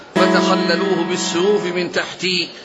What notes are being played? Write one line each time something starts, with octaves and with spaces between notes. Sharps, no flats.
F#3 G#3 E4